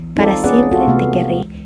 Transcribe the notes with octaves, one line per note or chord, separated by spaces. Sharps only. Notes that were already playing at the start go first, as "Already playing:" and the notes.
C4 D#4 F4 A4 D5
B3 C#4 G#4 B4 D5 F#5
F4 F#4 A4
C3 A3 B3 F5